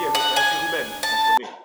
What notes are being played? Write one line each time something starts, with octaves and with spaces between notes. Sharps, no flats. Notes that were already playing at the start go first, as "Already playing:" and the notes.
Already playing: D4
F#5
G#5
A5